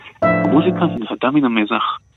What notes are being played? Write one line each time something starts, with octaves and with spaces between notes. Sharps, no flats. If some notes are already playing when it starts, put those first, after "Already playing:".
A2 F3 B3 D4 E5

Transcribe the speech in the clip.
המוזיקה הנהדה מן המזח,